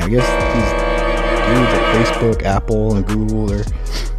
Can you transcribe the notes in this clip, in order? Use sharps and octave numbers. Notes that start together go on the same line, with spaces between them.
E3 F3 A#3 D#4 C#5 D5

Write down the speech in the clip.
I guess these dudes at Facebook, Apple, and Google, they're